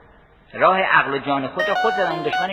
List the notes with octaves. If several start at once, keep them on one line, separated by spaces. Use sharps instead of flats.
D#5
F#5
F4
F#5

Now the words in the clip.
راه عقل و جان خود را خود زدن دشمن